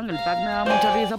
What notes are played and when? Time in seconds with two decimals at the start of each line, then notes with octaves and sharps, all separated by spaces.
0.12 F5 A#5
0.66 C5 D5 G5 G#5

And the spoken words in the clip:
en el PAC me daba mucha risa